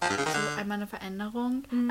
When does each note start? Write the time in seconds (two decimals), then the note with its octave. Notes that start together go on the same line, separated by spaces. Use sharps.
0.02 F3
0.10 G2
0.18 C#3
0.26 D#3
0.34 D3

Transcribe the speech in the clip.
so einmal eine Veränderung, Mhm.